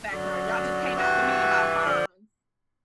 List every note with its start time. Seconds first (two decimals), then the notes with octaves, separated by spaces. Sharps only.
0.10 F#2 D3 F#3
0.97 G2 E3 F#4
1.85 D3 F3